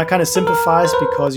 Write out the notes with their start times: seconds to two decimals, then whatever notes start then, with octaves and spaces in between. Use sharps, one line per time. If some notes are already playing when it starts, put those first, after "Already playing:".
Already playing: B4
0.36 A4
0.47 A#4
0.85 C5
0.93 B4